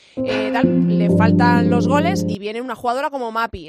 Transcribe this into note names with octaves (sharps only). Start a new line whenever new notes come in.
C4
F3
G2
G#3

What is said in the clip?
eh, tal, le faltan los goles y viene una jugadora como Mapi.